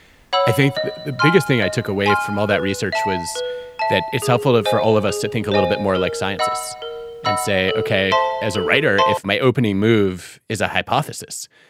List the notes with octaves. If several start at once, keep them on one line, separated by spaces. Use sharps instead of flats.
C#5 F#5 B5 E6
D#5
G#5 C6 F6
D#5
G#5 C6 F6
B4
E5 A5
B4
E5 A5
G#4
C5 D#5 G#5
G#4
C5 D#5 G#5
A#4
D#5 F#5 B5 E6
A#4
D#5 F#5 B5 E6
A4
C5 E5 A5 C6
A4
C5 E5 A5 C6